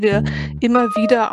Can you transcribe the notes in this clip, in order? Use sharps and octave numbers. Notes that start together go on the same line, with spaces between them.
D2
D#6
D#5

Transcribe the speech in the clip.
wir immer wieder